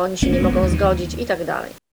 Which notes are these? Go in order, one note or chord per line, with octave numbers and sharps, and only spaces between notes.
G#1 A#3 C#4
A#3 C#4
G#1 G#3 B3
E3 G#3
D#2 D#3 G3
E3